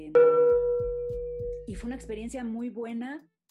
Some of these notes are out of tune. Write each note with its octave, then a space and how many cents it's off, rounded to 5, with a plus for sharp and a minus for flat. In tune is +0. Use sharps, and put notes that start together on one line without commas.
B4 -35